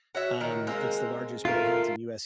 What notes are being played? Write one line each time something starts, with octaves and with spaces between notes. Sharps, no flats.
F#4 C#5 E5
D#3
G#3 A#3 C4
A3 F4 A#4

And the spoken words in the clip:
Um, it's the largest manhunt in U.S.